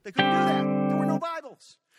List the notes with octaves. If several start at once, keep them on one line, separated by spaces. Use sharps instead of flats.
D3 G3 C4 G4 G5